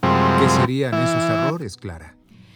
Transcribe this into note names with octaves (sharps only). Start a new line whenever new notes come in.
F#2 C3 F3 G3 G#3 C4
E3 E4